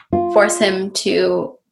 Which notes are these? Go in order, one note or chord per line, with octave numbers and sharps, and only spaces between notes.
F4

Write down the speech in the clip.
force him to